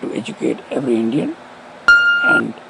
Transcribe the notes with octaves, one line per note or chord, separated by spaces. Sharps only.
F6